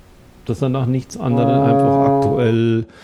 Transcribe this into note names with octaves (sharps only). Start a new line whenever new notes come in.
C#3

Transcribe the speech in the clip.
dass er nach nichts anderem einfach aktuell